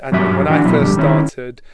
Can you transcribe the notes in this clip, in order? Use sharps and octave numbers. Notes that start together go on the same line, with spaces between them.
G2 F#3 G3 F#4 E5
E3 D4 F#4
B2 F#3 E4
F2 D3 G3
D#3 C#4 E4